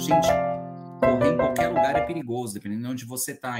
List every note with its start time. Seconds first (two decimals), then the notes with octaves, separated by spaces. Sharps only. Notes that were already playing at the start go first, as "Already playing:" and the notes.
Already playing: C3 F3
0.11 E5 G#5
0.24 E5
0.28 D5 F5
1.02 B2 C5 E5
1.21 B4 D5
1.39 C5 E5
1.58 D5 F5
1.76 E5 G#5
1.94 D5 F5